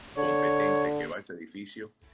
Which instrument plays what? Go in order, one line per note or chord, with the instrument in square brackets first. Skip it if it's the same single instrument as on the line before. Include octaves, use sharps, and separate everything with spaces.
[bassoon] D3 [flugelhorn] C#5